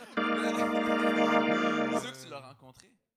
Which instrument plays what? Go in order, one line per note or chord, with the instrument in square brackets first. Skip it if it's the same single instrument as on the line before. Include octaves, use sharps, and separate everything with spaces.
[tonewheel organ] G#3 A#3 D#4 D5 F5